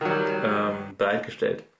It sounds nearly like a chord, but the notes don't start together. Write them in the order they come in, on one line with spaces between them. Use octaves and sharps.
D#3 F#3 G3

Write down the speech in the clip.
ähm, bereitgestellt.